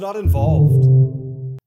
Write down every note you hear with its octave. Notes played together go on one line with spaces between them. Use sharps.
F2
A2
D#3
D3
C3